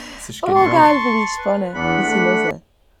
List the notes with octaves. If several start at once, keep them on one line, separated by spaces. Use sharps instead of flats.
A5 C6 C#6
B4
E2 D4 F#5 B5
A3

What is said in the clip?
es ist Oh, genial. geil, bin ich spannend. Muss ich hören.